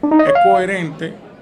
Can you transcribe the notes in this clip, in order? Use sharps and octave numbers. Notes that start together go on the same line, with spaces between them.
D4
D#4
D#5
C#5
F5